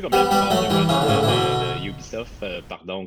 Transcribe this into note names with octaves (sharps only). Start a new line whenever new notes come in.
G3 B3
G3 B3
F#3 A3
E3 G3
C#3 E3
D3
A2 C#3
E3
B2 D3